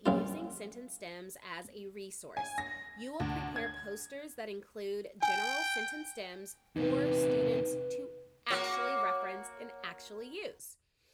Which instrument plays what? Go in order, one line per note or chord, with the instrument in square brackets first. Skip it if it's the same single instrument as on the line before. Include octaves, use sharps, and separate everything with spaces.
[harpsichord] A#1 F#2 F4
[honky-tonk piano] G#5
A#6
D2
G#6
[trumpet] G5 [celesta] G#5
[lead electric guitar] E2 C3 [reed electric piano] D#4 [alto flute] B4
[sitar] A#3 F#4 C#5